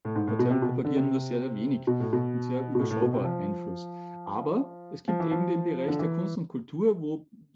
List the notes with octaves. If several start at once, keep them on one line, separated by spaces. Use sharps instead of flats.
A2
G#2
A2
B2
C3
B2
D3
C3
B2
A2
B2
B2
A2
A2
B2
C3
F3
F3
E3
F3
D3
E3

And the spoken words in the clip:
Verzeihung, propagieren nur sehr, sehr wenig und sehr überschaubar Einfluss. Aber es gibt eben den Bereich der Kunst und Kultur, wo